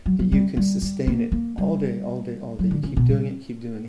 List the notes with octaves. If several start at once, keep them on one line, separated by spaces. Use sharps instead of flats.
F#3
F#3
G3
G3
G3
A#3
A#3
G3
F#3
D3
C#3
B2
G3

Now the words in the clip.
that you can sustain it all day, all day, all day? You keep doing it, keep doing it.